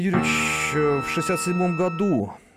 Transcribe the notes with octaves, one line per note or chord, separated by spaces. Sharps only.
D#2 A#4 E6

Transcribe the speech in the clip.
Юрьевич, в 1967 году